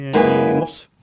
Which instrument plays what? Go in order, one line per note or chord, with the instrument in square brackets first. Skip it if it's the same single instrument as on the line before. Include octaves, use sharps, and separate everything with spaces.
[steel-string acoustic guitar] F#2 G#3 A#3 E4 B4 G#5